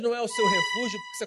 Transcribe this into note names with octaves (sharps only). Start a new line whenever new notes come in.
B5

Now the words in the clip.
não é o seu refúgio porque você